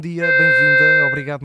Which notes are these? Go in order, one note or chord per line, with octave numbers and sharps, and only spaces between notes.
C5